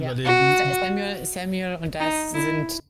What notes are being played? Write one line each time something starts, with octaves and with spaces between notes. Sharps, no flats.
F#4
D#4
E4